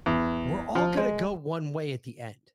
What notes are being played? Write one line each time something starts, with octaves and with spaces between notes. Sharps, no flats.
E2
F3
G#3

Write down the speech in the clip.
We're all going to go one way at the end.